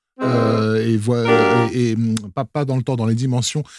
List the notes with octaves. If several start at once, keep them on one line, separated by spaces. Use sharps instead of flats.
C#3 E3 G#3 C4
F#3 A#3 D4 G4 A#4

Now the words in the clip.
Euh, et, voient- et, et, hum, pas, pas dans le temps, dans les dimensions,